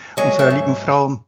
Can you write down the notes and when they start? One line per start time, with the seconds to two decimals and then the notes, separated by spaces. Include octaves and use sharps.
0.17 F#3 G#3
0.39 A3
0.50 G#2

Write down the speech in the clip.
unserer lieben Frau